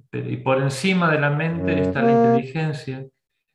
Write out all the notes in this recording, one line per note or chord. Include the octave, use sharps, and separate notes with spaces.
F#2
A#3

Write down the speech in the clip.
y por encima de la mente está la inteligencia.